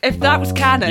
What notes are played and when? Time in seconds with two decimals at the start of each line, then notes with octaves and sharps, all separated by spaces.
0.10 F2
0.21 F#2